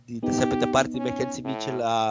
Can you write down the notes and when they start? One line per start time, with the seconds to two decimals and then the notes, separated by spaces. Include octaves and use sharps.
0.23 B3 D#4 G4
0.94 C#4
1.45 A2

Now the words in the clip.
di, sempre da parte di Mackenzie Mitchell a,